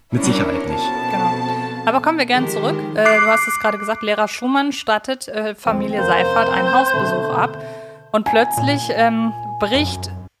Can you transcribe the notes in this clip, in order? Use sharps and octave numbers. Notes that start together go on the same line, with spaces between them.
C#4 D4 E4 A#4
F2 B2 A5
D#3 F3 G#3 G4 A#4
D6 F#6 C7
D#2 F3 A3 C4
F1 A3 A#3 C#4 C5
C4
B2 D3 A3 C4
G#5
A#2
F#2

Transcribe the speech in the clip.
Mit Sicherheit nicht. Genau. Aber kommen wir gern zurück. Äh, du hast es gerade gesagt, Lehrer Schumann stattet äh, Familie Seifert einen Hausbesuch ab. Und plötzlich ähm, bricht